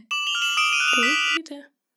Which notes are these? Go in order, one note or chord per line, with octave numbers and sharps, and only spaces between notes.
D6 E7 F#7
F7 G7
F6
E7 F#7
D#6 D7 E7
D#7 F7
F#6
D#7 F7
D#6 B6